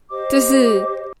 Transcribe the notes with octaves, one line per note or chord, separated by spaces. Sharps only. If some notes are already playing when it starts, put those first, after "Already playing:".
G4 C5 D#5 D6